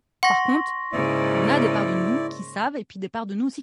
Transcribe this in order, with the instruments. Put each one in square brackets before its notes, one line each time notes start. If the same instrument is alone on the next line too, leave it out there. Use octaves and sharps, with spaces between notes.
[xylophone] F#5 [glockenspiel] C6 C#6 A#6
[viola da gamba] G#2 C#3 A#3 [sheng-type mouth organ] E4 D5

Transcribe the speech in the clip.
Par contre, on a des parts de nous qui savent et puis des parts de nous aussi